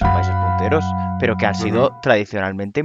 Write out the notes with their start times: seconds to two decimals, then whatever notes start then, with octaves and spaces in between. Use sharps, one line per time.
0.01 F#2 F#3 F5 F#5 B5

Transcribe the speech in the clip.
son países punteros, pero que han sido tradicionalmente